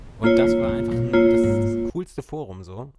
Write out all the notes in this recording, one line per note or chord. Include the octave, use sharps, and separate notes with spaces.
A#3 F4 C#5
D#3
D#3
C#3
A#2
C#3 A#3 F4 C#5
G#2